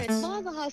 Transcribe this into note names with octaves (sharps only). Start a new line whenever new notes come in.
A3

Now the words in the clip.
Evet. bazı